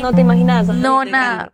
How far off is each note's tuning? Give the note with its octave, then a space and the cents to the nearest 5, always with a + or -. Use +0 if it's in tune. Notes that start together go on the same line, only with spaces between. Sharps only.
F3 +15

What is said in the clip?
no te imaginabas. a No, nada, grande.